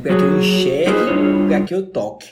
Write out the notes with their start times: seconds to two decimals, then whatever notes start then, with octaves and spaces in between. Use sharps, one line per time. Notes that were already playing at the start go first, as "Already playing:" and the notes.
0.09 F#3 F#4 G#4 C#5
0.87 D#4 F4 G#4 B4 C5 D#5
1.07 G2 C#3 D4 E4 F4 C#5